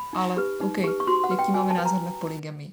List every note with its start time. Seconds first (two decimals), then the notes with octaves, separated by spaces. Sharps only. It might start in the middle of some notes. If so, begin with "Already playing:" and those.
Already playing: B5
0.13 D#4
0.37 G4 B4
0.61 D#4
0.84 G4 B4
1.00 C#6
1.07 F#4 C6
1.24 F#5
1.31 B4
1.39 G5
1.54 F#4 G#5
1.71 A5
1.78 B4
1.86 A#5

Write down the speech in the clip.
Ale OK, jaký máme názor na poligamii?